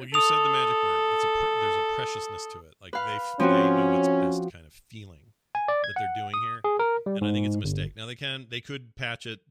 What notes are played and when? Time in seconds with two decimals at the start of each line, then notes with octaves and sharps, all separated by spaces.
0.14 A4 D#6 F7
2.93 B4 F5
3.40 F3 C4 C#4 F#4
5.55 G#5
5.68 D5
5.84 G#6
5.96 F#5
6.34 D#6
6.64 G#4
6.79 A#4
7.06 G3
7.21 G#2
7.64 G1